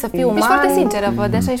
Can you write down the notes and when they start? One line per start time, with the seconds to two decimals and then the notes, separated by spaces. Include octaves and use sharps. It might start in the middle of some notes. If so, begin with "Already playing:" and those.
0.14 F3
0.36 F#5
0.69 F#3
0.86 G#4
1.07 A#2
1.34 F#2